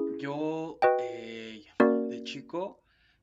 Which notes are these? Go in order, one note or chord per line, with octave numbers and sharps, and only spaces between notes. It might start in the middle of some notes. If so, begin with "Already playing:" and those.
Already playing: C#4 E4 G#4
F#4 B4 D#5 G5
A#3 C#4 F#4 A#4 D5